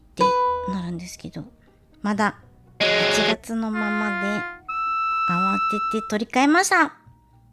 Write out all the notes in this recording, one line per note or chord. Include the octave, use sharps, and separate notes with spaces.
B4
F#3 G#3
F4
E6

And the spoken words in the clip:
てなるんですけど、まだ 8月のままで 慌てて取り替えました。